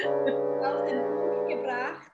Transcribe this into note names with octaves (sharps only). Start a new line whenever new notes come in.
G2 C#3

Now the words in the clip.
auf den Punkt gebracht.